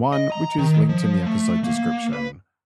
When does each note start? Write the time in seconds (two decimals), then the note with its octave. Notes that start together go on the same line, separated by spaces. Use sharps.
0.12 D#5
0.32 A#5
0.58 D#3
0.89 F3
1.26 A3
1.64 A#3
2.13 B4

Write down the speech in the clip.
1, which is linked in the episode description.